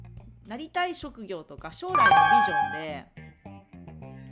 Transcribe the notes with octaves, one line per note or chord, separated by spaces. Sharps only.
D6
C#6
G6
G5
G#5